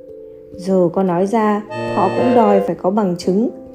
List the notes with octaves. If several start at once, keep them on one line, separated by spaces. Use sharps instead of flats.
A#2 D#5 A5
B4 C5 F5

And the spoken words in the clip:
Dù có nói ra, họ cũng đòi phải có bằng chứng,